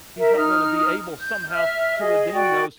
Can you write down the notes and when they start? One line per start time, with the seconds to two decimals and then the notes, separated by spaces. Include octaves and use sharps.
0.18 A#4 E5
0.35 D#4 F6
1.20 G6
1.49 E5 F6
1.99 G#4 D#5
2.34 F#4 D5 G5